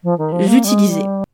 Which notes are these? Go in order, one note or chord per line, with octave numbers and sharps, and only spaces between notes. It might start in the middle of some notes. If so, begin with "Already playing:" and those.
F3
D#3
F3
A#3
G3
G#3
G3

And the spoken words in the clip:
utilisé